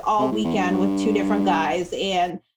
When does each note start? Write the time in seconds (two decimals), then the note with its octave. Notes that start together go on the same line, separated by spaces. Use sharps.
0.19 C3
0.32 A2
0.44 E2
0.57 G2
0.69 G2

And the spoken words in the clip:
all weekend with two different guys and